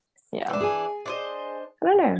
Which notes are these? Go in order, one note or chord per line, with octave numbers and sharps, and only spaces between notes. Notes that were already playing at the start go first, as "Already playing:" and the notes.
E3 D4
G#4 G#5
D4 C5 D#5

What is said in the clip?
yeah. I don't know.